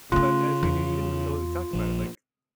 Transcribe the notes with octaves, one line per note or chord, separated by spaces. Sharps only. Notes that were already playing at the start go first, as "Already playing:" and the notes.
C#3 A3 C#4 F4
E2
A#1 F3